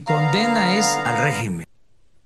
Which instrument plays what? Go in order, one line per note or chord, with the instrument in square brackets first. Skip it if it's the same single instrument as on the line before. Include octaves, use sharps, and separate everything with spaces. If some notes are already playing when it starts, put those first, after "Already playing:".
[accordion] D3 B3 F5 A#5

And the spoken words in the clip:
condena es al régimen.